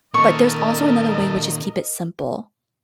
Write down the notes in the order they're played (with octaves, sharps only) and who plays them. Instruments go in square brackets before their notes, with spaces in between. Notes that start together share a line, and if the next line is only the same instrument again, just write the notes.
[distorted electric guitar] A#2 D#3 [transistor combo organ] A3 A4 [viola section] A#4 D#5 [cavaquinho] C#6